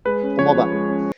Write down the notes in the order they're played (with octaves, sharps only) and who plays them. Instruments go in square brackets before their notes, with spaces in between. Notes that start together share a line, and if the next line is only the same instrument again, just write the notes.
[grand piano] G#3 [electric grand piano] B4
[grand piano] C#4
[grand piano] F3 [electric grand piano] C#5
[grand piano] F3
G#3
C#4